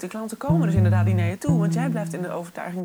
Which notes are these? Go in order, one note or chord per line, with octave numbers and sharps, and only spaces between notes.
E3
G#2
E3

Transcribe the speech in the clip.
De klanten komen dus inderdaad niet naar je toe, want jij blijft in de overtuiging